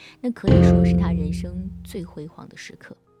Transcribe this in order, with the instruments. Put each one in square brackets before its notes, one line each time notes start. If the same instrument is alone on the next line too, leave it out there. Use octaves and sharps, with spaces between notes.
[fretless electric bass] C2 F2